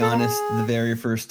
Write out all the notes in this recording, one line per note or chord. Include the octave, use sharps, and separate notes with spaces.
A4
A#3
G#4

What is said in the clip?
honest, the very first